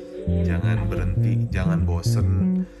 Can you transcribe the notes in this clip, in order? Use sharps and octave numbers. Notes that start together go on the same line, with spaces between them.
F2
A2
G#1
F#1
A#2
D1
E3
F2
A#2
F#2
F#3